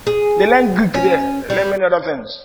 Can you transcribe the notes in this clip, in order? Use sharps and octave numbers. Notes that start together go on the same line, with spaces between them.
G#4
C#4
G3